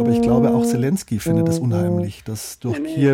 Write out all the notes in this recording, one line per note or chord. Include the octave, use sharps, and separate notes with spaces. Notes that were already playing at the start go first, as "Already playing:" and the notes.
Already playing: A#3
E3
F3